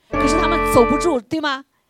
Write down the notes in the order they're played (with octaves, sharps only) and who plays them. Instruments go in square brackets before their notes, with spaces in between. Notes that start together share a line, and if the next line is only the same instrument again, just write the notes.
[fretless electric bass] F1 [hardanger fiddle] A3 [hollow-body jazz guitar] D4 C#5 [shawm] D5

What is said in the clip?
可是他们守不住，对吗？